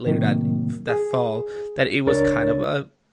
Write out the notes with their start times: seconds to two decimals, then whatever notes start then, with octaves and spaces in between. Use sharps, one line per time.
0.06 A2 C3 D#3 F#3 A#3
0.89 G#4
2.07 C#2 D4 A#4 C#5 A6